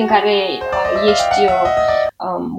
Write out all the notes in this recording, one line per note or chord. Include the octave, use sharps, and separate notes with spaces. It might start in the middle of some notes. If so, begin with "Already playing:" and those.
Already playing: F#4
G#4
C5
D5
D#5
E5
F5
G5
F#5
E5
D#5
D#5
D5